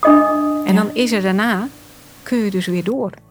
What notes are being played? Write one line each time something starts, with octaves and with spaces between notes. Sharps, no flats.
D4 D#5 D#6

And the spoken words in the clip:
En dan is er daarna kun je dus weer door